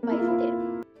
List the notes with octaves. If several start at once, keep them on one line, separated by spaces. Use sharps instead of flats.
A#3
E4
F4
E4